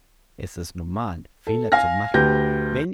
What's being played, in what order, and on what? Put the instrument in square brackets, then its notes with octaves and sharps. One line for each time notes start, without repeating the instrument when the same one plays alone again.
[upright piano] A4
F5 G#5 F6 A#6
D2 G4 B4 G6 A#6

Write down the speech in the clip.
Es ist normal, Fehler zu machen. Wenn